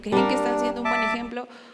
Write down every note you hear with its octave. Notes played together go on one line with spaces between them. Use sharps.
G3 A#3 D4
E5 A5 D6